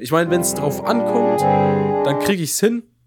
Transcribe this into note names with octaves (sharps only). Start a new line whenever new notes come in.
F2 C3 G3 F4
G#4
A#2 G3 D4 A#4
G#4
G2 D3 G3 C4
D3 G#3 D4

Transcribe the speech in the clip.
Ich meine, wenn es drauf ankommt, dann kriege ich es hin.